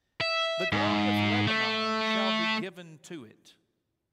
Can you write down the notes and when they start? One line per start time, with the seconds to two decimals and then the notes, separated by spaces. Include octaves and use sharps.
0.21 E5
0.72 G#2
1.48 A3